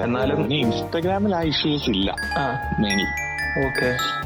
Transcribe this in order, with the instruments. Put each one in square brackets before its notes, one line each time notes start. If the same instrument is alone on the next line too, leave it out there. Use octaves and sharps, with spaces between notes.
[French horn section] C3 G#3 G#4
A#2 D#3 G3 F4
[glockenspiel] G#6
G#5
B6
D7
A6
G#6
E6